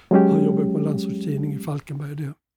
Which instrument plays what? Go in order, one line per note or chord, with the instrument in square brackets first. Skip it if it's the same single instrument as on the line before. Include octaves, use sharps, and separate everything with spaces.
[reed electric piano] F#3 G#3 C#4 G4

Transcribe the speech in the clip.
han jobbade på en landsortstidning i Falkenberg. Det